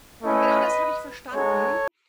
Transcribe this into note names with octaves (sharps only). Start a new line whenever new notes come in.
A3 C#4 E4 B4 D#5
G#3 D#4 F#4 A4 C#5